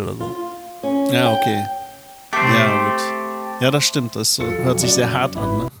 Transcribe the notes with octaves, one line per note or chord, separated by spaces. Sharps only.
F4
C#4
G5
A3 C4 G4
F2 F4 A4 C#7
B1
F#1 F#4 D5
G#1 E4 B4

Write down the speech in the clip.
oder so. Ja, okay. Mhm. Ja, gut. Ja, das stimmt. Das hört sich sehr hart an, ne?